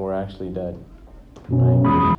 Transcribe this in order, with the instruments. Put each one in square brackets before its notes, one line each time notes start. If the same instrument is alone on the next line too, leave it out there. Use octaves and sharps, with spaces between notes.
[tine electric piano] F#2 B2 C#4
[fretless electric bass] E2 F3 G#3 [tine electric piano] B5 D#6